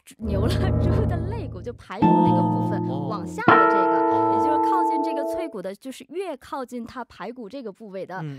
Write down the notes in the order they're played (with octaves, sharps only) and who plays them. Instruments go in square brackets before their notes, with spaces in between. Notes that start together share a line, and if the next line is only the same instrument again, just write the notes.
[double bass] A1 D#2
[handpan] F3 D#4 [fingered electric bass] G#3 A3 [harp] A5
[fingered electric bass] A#2 A3
[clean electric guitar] E4 A4 A#4